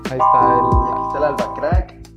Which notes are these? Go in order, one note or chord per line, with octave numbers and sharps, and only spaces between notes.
D#5 G5 B5 C6 D6